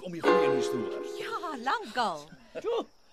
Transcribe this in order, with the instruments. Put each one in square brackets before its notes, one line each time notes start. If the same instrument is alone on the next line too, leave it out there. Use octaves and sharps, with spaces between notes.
[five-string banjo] F4 G4 G#4 B4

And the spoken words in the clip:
om die goeie nuus te hoor? Ja, lankal. Toe.